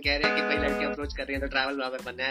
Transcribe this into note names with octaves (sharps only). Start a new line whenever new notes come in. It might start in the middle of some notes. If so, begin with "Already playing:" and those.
G#3 B3